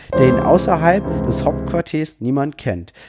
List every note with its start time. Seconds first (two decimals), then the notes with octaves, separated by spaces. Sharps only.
0.13 C#2 C3 E3 C5
1.04 C#2 C3 E3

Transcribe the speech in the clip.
den außerhalb des Hauptquartiers niemand kennt,